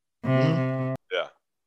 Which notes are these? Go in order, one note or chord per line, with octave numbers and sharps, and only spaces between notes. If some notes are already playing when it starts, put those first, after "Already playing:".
C3
C3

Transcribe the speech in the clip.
Mm-hmm. Yeah.